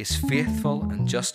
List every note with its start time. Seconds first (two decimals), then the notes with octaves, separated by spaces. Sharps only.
0.10 D#2
0.23 C#3 C#4
0.34 B3
0.46 D#2 A3
0.64 C#3 G#3
0.81 E2 G#3
0.99 B2 F#3